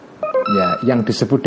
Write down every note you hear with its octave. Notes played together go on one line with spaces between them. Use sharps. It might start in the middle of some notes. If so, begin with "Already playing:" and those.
D#5
C5
E6